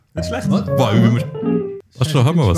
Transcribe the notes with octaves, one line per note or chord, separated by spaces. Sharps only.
F2 D#5
D3 G3
C#3 C#5
F#3 A3
D3 C5
A4
F3 A#3 C#4 G#4
G4
G4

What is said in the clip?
Nicht schlecht. Was? Wow, wow. Achso, haben wir was?